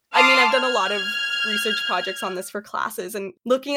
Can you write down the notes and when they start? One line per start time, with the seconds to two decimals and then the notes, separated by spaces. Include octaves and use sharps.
0.13 F5 A5 C6 D6 D#6 F6
0.50 F6 G#6